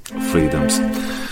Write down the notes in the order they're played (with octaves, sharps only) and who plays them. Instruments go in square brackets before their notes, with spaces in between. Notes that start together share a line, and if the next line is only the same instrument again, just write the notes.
[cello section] A3 C4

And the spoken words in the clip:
freedoms.